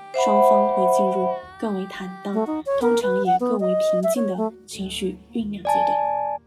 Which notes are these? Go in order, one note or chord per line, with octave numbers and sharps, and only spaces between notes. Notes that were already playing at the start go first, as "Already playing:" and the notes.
C5 E5 F#5 B5
A3
D#4
C#5
A#4
B4
F#5
B3
D#5
E5
C#5
A3
D5 G#5 A5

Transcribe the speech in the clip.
双方会进入更为坦荡，通常也更为平静的情绪酝酿阶段。